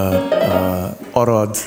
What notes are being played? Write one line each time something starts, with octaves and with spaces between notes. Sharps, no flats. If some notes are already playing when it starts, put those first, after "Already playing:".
A#3 C#4
F3 D#5
E5
A#3 C#4 D#5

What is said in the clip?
Arad,